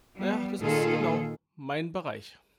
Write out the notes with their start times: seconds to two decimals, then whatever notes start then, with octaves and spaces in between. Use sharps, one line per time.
0.16 G3 B3
0.60 A#2 D#3 A#3 F4 G#4 A4